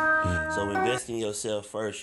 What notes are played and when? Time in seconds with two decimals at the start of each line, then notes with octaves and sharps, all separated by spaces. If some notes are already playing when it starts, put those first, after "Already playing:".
Already playing: D#4
0.75 F#4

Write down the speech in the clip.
Mm-hmm. So invest in yourself first.